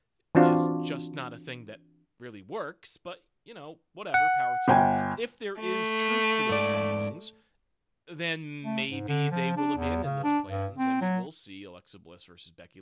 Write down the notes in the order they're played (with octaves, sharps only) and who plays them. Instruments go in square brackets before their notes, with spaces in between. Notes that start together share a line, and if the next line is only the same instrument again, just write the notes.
[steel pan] E3 C4 D4 F4 F#4
[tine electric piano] F#5
[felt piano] G1 G5 G#5
[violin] A3
[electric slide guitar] G#2 D5
[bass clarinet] A3
G#2
D3
F3
D4
E2
C#3
D4
G2
C4
F#3